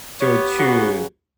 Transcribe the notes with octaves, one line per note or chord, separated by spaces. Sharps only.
B3 G4 C#5
C#3 F#3 F#4 B4